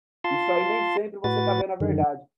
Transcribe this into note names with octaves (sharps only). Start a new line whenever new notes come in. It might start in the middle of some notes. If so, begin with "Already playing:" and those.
F4 A5 C6
A2 F#4 B4 A6
F#2 D3 D#3